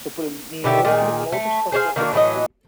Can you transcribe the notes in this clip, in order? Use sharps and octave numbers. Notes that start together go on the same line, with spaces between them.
B2 D3 G4 E5
A#2 D#3 G#4
A3
G#4 C5 C#5 F5
D#3 A#3 D4 F#4
A2 E3 F#3 D#5